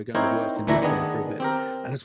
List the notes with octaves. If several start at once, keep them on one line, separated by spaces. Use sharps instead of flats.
C4 D#4 E4 A#4 C5 C#5
D2 E3 A3 D4 E4 A#5
D#3 B3 D4 G#4
C4 G4 A#4